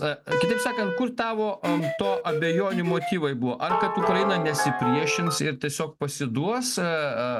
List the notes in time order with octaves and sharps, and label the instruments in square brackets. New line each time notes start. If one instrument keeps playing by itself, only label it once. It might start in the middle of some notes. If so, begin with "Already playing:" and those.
[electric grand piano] B4
[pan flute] D4
E5
B4
A#4
B4
A#3
F#4
F5
[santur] G#3 A4 G#5 C#6
A3 G4 G#4 B4
C#4 C5 G5
C5 D#5 F#5 G#5
A4
D#6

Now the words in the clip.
A kitaip sakant kur tavo am to abejonių motyvai buvo? Ar kad ukraina nesipriešins ir tiesiog pasiduos a